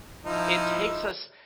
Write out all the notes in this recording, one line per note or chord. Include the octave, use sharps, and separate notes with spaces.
F3 D#4 E4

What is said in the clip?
It takes us